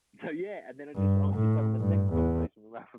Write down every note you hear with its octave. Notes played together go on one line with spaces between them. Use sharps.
G2
A2
G2
E2